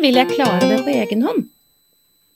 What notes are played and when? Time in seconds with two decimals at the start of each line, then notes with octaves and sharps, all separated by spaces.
0.13 F3
0.29 A#4
0.45 F3
0.61 C4
0.77 G4
0.93 A#4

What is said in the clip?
Vil jeg klare det på egen hånd?